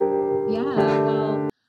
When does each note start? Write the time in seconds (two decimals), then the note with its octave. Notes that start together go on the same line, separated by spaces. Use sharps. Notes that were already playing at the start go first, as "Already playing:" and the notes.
Already playing: G3 D4 G4 A#4 C5
0.76 D3 A3 D4 G4